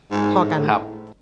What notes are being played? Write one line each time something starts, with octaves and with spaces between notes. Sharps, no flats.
G#2
A2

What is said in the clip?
พอกันครับ